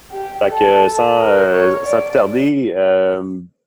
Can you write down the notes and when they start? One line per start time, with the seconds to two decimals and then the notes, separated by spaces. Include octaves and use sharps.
0.12 G4
0.48 A4
1.17 A#4
1.52 C#5
1.86 D5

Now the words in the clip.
Fait sans, euh, plus tarder, euh,